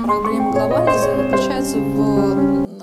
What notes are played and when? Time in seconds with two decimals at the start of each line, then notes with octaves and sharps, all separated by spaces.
0.09 G#3 C6
0.25 C#6
0.30 C4
0.40 G5
0.50 A#2
0.56 C#5
0.71 A#2 D#5
0.87 C5
0.92 G#3
1.02 C#5
1.13 C4 C#5
1.33 G3 C5
1.55 C#4
1.75 C#3
1.96 C#3
2.16 G3
2.37 C#4